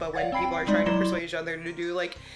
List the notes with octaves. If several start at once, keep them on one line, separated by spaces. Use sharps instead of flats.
C#5 D5 F5 F#5 G#6 A6
C4 G5 B5 C7 D7
G3 G#3 D#4 D5
F#3 E4 D5 C6 E7 G7